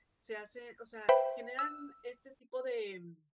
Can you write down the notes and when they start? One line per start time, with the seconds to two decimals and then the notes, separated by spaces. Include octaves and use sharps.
1.09 B4 C5 E5 G5 B5
1.59 E6